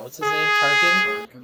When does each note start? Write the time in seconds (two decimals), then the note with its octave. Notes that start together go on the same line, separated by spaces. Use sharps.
0.23 G#4